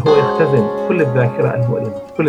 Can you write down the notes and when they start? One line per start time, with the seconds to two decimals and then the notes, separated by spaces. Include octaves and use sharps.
0.06 G#3 C#4 F#4 G#4 C5 A5